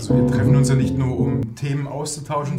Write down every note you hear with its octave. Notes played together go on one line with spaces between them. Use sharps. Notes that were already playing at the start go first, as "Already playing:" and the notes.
C#2 B2 B3
B3
C#2 B2
F2 C#3
C#3 A#3